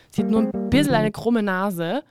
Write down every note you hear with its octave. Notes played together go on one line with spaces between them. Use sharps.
G3 A#3
G#3 C4
G3 A#3
D#3 G3
D3 F3